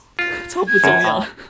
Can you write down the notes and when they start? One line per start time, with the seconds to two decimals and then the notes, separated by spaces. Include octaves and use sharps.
0.19 F4
0.68 G#6
0.84 F#2
1.04 A2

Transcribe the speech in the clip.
超不重要。